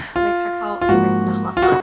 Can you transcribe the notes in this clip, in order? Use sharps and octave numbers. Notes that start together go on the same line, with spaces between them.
F4
F4
G#2 F3 A#3 F#4
F4
F#4